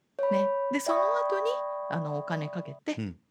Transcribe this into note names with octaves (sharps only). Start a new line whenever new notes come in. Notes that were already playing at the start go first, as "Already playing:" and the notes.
C#5 B5
D5 E5 G5 B5 C#6 D#6